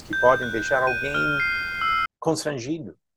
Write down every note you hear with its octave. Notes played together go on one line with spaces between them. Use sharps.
G6
F#6
D#7
F6
C7
E6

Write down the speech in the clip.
que podem deixar alguém constrangido,